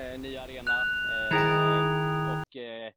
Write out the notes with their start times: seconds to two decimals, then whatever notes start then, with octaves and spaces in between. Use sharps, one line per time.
0.67 F#6 F7
1.31 D#3 E4 G#4 G5 A#5 G#6 F7